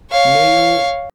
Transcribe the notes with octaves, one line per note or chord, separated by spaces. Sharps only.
C#5 F5